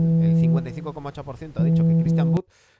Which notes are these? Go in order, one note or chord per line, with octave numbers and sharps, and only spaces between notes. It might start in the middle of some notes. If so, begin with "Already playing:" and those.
Already playing: E3
E3
E3